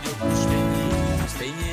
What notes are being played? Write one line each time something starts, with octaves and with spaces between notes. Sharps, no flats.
A2 E3 C#4 E4
E2 D3 F#3